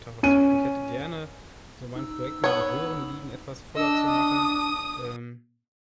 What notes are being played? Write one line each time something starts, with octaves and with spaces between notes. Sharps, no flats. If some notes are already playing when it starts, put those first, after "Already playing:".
C#4 D#7
D#4 E6
B3 C#5
D4 D#5 E6
D#6